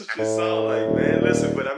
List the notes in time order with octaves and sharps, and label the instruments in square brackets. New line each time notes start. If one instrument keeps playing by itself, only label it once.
[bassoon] A2
[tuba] D#1
[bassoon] A#2